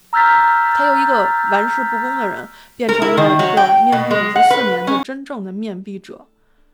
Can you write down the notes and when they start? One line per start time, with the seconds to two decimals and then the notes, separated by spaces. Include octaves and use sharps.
0.13 A#5 E6 F6 G6 A6 B6
2.89 A#4
3.02 E4
3.17 D#3
3.39 F#3
3.57 G5
3.92 B2
4.11 G#3
4.36 F#5
4.51 B4
4.87 C#4